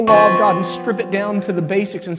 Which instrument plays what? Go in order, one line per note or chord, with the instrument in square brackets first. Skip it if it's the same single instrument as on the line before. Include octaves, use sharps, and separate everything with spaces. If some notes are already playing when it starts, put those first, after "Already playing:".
[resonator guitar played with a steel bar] F3 B3 C4 [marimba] C#6